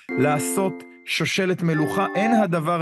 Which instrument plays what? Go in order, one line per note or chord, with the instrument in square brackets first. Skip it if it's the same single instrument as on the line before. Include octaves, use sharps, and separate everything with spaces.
[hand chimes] C4 F4 A4 C7
D4 G4 A6
G5
F5